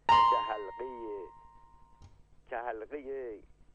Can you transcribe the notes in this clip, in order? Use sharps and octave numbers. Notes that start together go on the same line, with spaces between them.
A#5 C6